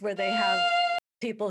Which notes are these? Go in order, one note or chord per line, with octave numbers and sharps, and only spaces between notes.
F5